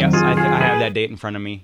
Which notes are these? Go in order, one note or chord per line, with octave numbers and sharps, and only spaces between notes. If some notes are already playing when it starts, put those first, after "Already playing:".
Already playing: F2 D#3 F#3
F4 G#4
F4 G#4
G#4 B4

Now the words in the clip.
Yep, I, th- I have that date in front of me.